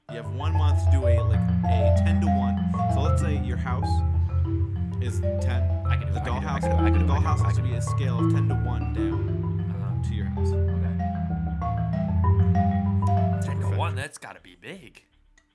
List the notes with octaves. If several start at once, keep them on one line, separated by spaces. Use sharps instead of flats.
D3 E5
G2
F2
F2
E2 E5
E2 E5
A2 D5
A2
F3
F3
F2 F5
E5
F2 D5
E5
G3
G3
G3 F5
G3
F3
A2 F5
E2 E5
C3 C5
G3 D4
D2
E3
G2
E2
C3
F2
C3
G2 E4
G2
F3
G2
F2 F4
G3 D5
F2 C5
F2 E5
E2 E5
C3
D3
D2
G3
E3
E2 C5
E2 E4
F3 D4
G2
A2
A2
D3
D3
A2
E3
A2 E4
A2
D2
D2
D2 D4
D3 E4
G2 F4
E3
G2
F3
B2
E2
G3
G3
F2 G4
D3
F3
F3
G3 F5
E3
D2
D2
A2 F5
E3
G3 E5
F2
G2
F3
G3 F5
G3
G2
G2
F5
F3 E5
D3
G2
G2